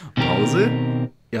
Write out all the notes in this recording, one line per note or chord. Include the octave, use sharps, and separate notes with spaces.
B2 D#3 C4 G4 A#4